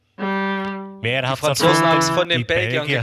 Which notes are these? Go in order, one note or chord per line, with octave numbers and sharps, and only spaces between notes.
G3
E3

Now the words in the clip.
Wer Die Franzosen haben es von den Belgiern Belgier.